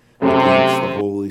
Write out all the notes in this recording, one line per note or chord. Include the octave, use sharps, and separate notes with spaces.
F#2 C3 A3